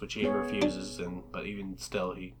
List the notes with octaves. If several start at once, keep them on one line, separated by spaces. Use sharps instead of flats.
B3 G#4 C#5
D4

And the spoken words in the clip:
which he refuses, and but even still he